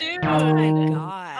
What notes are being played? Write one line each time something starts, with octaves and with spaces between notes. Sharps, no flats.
D#3